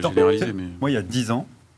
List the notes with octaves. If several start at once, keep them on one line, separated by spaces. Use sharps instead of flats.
A4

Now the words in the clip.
euh, généralisé, mais Moi, il y a 10 ans,